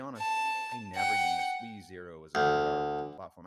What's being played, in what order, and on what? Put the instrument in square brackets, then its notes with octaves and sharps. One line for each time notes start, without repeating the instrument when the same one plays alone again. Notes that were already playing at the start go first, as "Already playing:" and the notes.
[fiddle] A5
F#5 G5
[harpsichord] D2